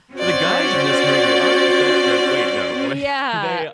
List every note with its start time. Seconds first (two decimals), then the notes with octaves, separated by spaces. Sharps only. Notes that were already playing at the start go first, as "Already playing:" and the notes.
0.14 C4 C#4 F#4 C5 D5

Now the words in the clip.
The guys but- in this movie aren't bad. Wait, wait, no. Yeah.